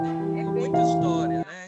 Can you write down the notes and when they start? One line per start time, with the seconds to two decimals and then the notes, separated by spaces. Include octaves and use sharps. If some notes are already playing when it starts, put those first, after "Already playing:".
Already playing: E3 G5
0.20 G3
0.47 G3
0.73 E3 F5
1.00 E3